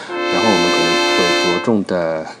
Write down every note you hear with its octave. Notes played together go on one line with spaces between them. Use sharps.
C4 D4 F4 A4 C5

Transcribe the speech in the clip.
然后我们可能会着重的。